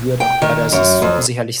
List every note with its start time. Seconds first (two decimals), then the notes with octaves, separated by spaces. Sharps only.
0.20 G5
0.42 D#3
0.72 F#2
1.02 F2